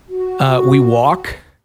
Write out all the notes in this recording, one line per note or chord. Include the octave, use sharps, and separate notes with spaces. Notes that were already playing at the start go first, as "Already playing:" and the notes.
F#4